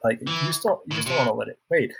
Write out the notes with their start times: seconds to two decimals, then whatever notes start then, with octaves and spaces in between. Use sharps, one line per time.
0.27 E3
0.91 A2
1.06 C3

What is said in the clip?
like you just don't, you just don't want to let it wait.